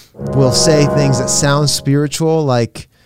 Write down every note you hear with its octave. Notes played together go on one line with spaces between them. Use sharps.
C#2 F#2 F#3 G#3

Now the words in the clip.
will say things that sound spiritual, like,